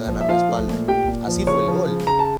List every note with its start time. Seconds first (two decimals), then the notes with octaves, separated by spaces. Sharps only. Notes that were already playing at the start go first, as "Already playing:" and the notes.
Already playing: A#2
0.08 F3
0.21 E5
0.29 F3 F4 F5
0.49 A3
0.68 A#2
0.88 A#2 G4 G5
1.08 A#2
1.27 F3
1.47 C#3 C#5 C#6
1.68 F3
1.87 C#3
2.07 C#3 A#5
2.19 A5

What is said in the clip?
ganar la espalda. Así fue el gol.